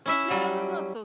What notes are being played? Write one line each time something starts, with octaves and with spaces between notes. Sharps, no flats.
C#4 E4 E5
F#3 G3